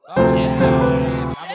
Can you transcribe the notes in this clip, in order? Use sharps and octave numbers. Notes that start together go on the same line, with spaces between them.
D2 C3 F3 C5
D2 C3 F3 C5
B4